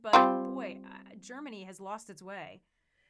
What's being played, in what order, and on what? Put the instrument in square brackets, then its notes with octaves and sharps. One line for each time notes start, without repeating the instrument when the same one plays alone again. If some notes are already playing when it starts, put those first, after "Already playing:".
[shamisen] G3 C4 F4